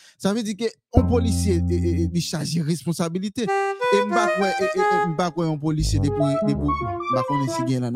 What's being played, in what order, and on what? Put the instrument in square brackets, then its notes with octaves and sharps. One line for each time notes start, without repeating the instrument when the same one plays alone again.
[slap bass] F2 C4
[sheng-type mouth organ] G4
B4
F4
D#5
G5
D#5
G#4
[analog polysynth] G#1
G2
G#4
E5
G#3
D2
C#6
F4
D6
C5
B5
E4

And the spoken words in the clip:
Ça veut dire que un policier il charge responsabilité. Et et, et m'ba quoi un policier depuis depuis bon m'ba connaît si gen en